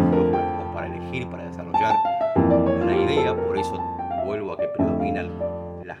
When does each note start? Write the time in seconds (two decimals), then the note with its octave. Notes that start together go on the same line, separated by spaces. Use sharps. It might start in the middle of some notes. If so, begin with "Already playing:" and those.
Already playing: F2 D3 F3 A3
0.12 A#4
0.33 G5
1.74 A5
1.90 A5
2.05 F5
2.21 E5
2.35 F2 E3 A#3
2.50 D5
2.66 C#5
2.81 F4
2.92 G4
2.97 F4
3.17 A4
3.38 A#4
3.57 A5
3.78 A5
3.99 G5
4.11 F5
4.18 E5
4.59 D5
4.79 F2 D3 A3 E5
5.00 F5
5.40 D5